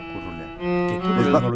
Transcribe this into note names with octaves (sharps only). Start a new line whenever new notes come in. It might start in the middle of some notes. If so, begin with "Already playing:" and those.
Already playing: E3
F3
F#3